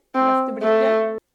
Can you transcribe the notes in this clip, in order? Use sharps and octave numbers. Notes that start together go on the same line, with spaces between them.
C4
A3